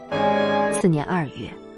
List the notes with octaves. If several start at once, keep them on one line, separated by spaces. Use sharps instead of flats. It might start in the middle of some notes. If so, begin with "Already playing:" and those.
G#1 G#3 C#4 D5 G#5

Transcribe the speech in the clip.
次年二月，